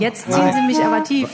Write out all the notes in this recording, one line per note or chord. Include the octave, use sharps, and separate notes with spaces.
F#3
G#5
D#4